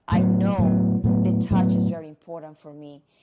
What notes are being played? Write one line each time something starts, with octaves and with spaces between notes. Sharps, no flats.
A2 F#3 B3
A2 F#3 B3
A2 F#3 B3
A2 F#3 B3